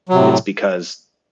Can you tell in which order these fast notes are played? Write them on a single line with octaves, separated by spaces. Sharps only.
F#3 C3 A2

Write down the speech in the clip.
it's because